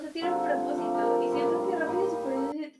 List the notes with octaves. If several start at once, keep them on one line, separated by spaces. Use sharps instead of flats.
D3 G3 C4 D#4 F4 A4
F3 A3 D4
G4 A#4
A2 G3 A#3
A2 G3 A#3 D#4
A4